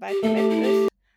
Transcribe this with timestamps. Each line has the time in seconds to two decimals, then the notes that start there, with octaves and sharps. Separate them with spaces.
0.09 G4
0.23 A3 A4
0.36 G4
0.50 E4
0.63 G4